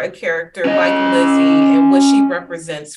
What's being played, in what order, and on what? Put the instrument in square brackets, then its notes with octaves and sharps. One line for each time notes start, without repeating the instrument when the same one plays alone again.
[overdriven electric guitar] C#4 D#5